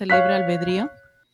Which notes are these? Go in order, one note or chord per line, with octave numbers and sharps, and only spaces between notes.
C#5 F5 F#6 B6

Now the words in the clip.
el libre albedrío.